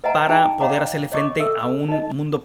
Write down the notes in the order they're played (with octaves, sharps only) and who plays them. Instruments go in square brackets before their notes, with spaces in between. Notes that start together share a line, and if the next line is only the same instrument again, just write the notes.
[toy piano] B4 D#5 E5 F#5 G#5 A#5
D#4 G#4 G5 G#5 A#5
C#5 D#5 F5 F#5 A#5 D6
C#5 D#5 C#6 D6
A4 E5 E6
D#4 D#5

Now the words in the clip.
para poder hacerle frente a un mundo